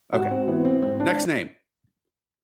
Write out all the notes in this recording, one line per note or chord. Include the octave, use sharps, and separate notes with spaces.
G#2 F#4
C4
E3 B3
C4
G#2 C4
D4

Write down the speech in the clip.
Okay. Next name